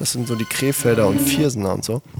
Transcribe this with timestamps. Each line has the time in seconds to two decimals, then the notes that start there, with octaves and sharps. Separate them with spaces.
0.17 C6 F#6
0.76 D#2 C#3 C#4 D4 F#6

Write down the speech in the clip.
Das sind so die Krefelder und Viersener und so.